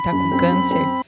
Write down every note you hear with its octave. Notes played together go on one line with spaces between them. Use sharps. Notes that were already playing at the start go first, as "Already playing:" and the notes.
Already playing: B5
F#2
C4
F#2
C4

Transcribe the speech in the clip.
tá com câncer,